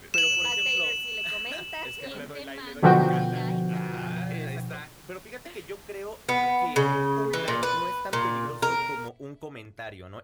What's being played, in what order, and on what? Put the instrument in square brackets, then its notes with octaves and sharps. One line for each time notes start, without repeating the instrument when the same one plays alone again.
[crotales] E7 F#7
[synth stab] B2 D3 F3 F#4 G5
[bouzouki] B3
C#3
E3
A#2
B4
A#2
A#4